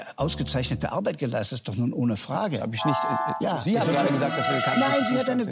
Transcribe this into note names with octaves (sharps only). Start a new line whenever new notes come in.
D2
E5 F#5 G#5 A5 C6 D6
E3 B3 D4
E5 F#5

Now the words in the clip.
ausgezeichnete Arbeit geleistet, ist doch nun ohne Frage. Das habe ich nicht. äh, Ja, Sie haben gerade gesagt, dass wir in keinem Nein, sie hat eine sind.